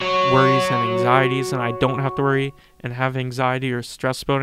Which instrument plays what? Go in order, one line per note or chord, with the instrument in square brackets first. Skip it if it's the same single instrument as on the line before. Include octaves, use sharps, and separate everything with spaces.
[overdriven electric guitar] F#4 C#5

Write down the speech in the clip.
worries and anxieties and i don't have to worry and have anxiety or stress about